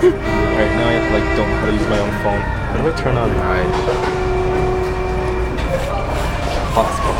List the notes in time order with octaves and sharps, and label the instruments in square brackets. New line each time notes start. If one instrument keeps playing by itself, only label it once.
[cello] E4 G4
[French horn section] A#2 F#3 F#4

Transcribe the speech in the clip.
All right, now I like don't know how to use my own phone. How do I turn on Right. hotspot?